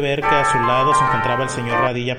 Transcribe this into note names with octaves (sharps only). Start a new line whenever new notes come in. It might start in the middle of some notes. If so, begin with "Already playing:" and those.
G4 A4 D5 G#5
C6
A#4 G5
A4 D#5
F3 D#4 D5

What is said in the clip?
ver que a su lado se encontraba el señor Radilla